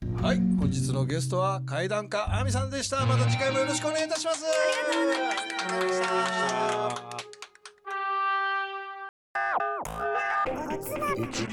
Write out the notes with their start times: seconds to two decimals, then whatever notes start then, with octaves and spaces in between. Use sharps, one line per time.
0.02 A#1
0.18 F#3 A#3
0.58 C3 D#4
2.27 G2
3.00 A#2
3.28 G5
3.50 D#4
4.48 C5
4.84 E4
5.17 G5
5.63 F#3
6.40 G#4
7.87 G4